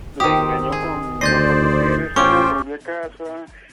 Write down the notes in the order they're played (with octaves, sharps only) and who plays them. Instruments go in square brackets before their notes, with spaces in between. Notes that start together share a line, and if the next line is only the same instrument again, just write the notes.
[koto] D#3 G4 [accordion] C4 [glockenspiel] D#6
[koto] G#4
[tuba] D2 [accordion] C5 D5 [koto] D#5 [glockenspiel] G6 A6 C7
[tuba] A1 [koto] C#4 [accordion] F4 C5 G5 [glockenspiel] C#6 D6